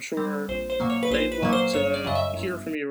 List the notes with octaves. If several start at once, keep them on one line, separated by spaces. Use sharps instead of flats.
G3 C4
A#1 C5
C5
A#2 F#3 A#3
C#5
B4
A#1 C5
B4
A#2 F#3 A#3
C5
G1 C#5
D5
F#2 C#3 F#3 D#5
E5
G1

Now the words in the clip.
sure they'd love to hear from you